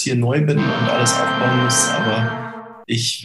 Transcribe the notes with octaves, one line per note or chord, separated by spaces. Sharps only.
B2 D#3 A3 A#3 C4 G6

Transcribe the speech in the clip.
hier neu bin und alles aufbauen muss, aber ich